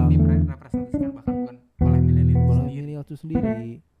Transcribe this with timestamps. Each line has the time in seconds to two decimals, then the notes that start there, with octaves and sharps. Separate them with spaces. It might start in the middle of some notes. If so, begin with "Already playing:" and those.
Already playing: E2 D3
0.19 A3
0.74 B3
0.94 D4
1.01 C#4
1.28 B3
1.81 E2 B2 B3
2.35 B3
3.35 B3
3.43 A3